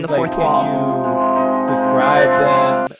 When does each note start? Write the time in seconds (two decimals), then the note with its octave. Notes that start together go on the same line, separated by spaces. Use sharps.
0.08 C3 D#4
0.24 F3
0.40 G#3
0.56 C3
0.72 C3
0.89 F3
1.03 G#3
1.20 C3
1.36 C3 D#4
1.52 F3
1.68 G#3 D#4
1.84 C3
1.99 C3 D4
2.07 C4
2.16 F3 D4
2.31 G#3
2.47 C3
2.63 G3